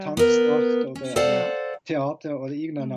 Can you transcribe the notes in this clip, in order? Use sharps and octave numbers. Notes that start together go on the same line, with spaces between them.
B3 A#4
C#4
A4 C5 D5 F5 F#5